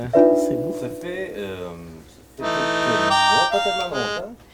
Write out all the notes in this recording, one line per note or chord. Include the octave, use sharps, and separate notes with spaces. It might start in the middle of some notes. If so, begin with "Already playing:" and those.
D4 D#4 F4 B4 D5 E5
E3 A3 D#4
G5 A#5 D6
F5
G#3